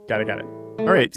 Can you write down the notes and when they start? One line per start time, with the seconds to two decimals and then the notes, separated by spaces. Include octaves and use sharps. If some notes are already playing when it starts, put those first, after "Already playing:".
Already playing: G#3
0.12 A2 E3 G3
0.78 A3
0.86 D3 G#3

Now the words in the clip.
Got it. Got it. All right.